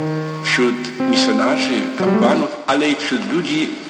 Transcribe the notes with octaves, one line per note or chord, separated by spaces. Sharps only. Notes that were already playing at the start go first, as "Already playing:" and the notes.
Already playing: D#3
C4
F#3
G3
A3
B3